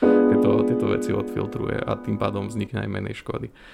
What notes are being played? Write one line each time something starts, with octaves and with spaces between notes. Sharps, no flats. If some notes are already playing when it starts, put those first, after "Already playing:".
G#3 B3 D4 F4 G#4 B4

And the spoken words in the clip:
tieto, tieto veci odfiltruje a tým pádom vznikne aj menej škody.